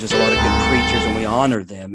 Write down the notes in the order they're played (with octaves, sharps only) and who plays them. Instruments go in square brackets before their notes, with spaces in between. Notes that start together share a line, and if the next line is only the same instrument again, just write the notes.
[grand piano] A3 G4 B4 [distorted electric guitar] A4
[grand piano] D1 G#2